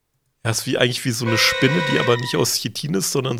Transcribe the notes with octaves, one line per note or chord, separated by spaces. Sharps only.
B4 C5 B5 C#6 A#6